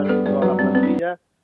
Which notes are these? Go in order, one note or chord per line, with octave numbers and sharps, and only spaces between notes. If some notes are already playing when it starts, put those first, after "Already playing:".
Already playing: G2
B3 A4
G2 B4
F#3 B4
G2 C4
B3 C4
D4